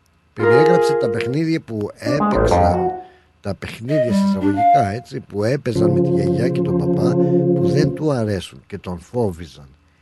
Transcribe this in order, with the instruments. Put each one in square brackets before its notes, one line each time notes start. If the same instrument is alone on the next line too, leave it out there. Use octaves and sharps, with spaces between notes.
[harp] F4 A#4 [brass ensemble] G#4
[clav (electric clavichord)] D4
G#3
A1
F2
F#4
[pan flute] D#5
G3
D4
F5
[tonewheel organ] C#3 F3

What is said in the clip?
Περιέγραψε τα παιχνίδια που έπαιξαν τα παιχνίδια σε εισαγωγικά έτσι που έπαιζαν με τη γιαγιά και τον μπαμπά που δεν του αρέσουν και τον φόβιζαν.